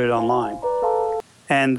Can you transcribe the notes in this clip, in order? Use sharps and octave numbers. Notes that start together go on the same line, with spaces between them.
E4 C5 F5 G#5 C6
B4 D5 A#5
G#4 A4 F5 A5 C6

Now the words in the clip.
it online. And